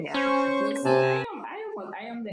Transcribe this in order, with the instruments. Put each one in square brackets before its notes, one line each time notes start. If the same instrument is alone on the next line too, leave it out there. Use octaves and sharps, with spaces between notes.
[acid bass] C#4 [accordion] C5 C#6
[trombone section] C3 [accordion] G#5 A5